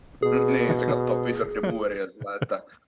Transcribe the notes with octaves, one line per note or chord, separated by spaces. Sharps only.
B2 G#4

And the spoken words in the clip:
Mm, niin, se katsoo Peter de Boeria, että, että,